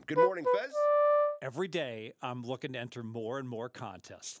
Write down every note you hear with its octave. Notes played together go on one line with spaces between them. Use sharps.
B4
B4
D5